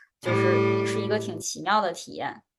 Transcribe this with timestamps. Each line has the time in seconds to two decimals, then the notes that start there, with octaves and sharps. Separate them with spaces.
0.23 A2 G3